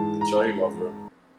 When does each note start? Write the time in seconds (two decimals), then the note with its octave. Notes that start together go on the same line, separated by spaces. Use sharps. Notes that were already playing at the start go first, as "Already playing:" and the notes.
Already playing: G#2 E3 G#3 A5
0.21 A#5
0.36 A5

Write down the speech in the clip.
enjoy Rotherham,